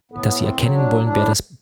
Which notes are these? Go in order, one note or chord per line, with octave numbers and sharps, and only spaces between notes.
A2 B3
C4
F#3
D4
A2 D4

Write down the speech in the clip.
dass sie erkennen wollen, wer das